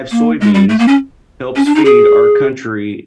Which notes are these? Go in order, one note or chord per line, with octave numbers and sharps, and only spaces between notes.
A#3
G#3
G3
A3
A#3
C#4
C#4
D4
D#4
G#4